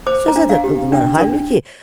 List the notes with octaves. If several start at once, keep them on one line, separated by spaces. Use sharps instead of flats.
C5 D6
A#5
D4
F5
G4
D4 G5
D4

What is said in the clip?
Söze takıldılar. Halbuki